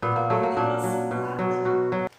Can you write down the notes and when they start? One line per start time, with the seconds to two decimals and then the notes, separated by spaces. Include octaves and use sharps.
0.02 A#2 B3
0.16 A#3
0.30 F#3 A3
0.43 A#3
0.57 A#2 D4
0.83 F#3
1.11 B2
1.39 F#3
1.65 B2 F#4
1.92 F#3